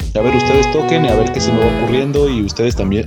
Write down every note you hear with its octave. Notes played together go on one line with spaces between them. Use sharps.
B2 G#4
B2 F#4
A2 E3 G#4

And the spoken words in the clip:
A ver, ustedes toquen y a ver qué se me va ocurriendo y ustedes también,